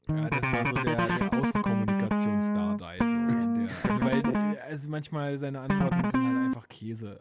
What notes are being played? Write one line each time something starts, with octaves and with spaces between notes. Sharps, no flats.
D#3
C#3
C3
A#2
C#3
C3
D#3
F3
F3
G3
A#3
A#3
G#3
G3
G3
G#3
A#3
G3
G#3
A#3
A#3
A#3
G#3
G3
F3
F3
A#3
G#3
C4